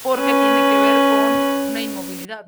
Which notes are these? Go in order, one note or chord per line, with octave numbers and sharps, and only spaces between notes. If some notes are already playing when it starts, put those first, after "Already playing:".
C#4 B4